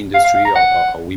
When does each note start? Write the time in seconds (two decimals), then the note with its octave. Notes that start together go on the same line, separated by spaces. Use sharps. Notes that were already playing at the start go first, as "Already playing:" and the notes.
0.14 F5
0.24 F5
0.35 F5
0.45 A#5
0.55 F#5